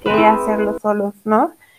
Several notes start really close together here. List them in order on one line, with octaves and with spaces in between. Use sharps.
B4 C4 G#4 E4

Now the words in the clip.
qué hacerlo solos, ¿no?